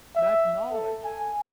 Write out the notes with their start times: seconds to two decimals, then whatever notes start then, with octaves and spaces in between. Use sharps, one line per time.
0.16 E5
0.71 A4
1.04 G#5